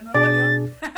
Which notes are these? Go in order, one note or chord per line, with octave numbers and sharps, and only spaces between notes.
B2 D4 G#4 D5 A6